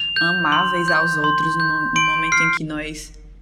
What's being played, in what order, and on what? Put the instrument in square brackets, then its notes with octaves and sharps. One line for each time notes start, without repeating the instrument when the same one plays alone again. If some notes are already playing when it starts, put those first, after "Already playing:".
Already playing: [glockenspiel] F7
G6
C6
G6
C6
G6
C6 D7
F6 C7